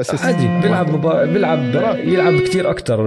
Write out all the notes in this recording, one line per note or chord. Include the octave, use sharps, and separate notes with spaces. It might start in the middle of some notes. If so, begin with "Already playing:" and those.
F3
B3
F#4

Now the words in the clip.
assist عادي بيلعب مبا... بيلعب براك. يلعب كثير أكثر